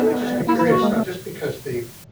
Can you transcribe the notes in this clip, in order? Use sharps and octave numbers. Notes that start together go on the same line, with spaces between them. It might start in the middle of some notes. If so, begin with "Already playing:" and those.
Already playing: B3
A#3 E4
E4
F#4
G#3
A3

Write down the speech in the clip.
I would just be curious, uh, just because the,